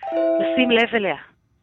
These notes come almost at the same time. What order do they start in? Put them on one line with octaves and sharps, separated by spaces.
G5 E5 E4 C5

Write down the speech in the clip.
לשים לב אליה.